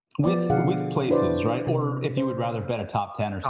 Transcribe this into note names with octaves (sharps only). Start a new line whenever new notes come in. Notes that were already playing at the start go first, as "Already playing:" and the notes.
F3 B3 D5
B2 D3 G#4 F5 F#5
D4 E4 F#4 B4 C5 D5
C3
C5